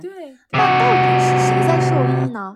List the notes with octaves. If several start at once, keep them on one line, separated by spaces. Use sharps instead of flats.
C3 F#4